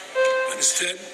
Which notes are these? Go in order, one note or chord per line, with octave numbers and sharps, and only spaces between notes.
C5